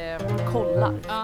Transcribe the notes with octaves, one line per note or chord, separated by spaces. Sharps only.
G2 A#2 G3
G#2 G#3
F2 F3
A#2
G#2
F3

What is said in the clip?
eh, kollar. Ja.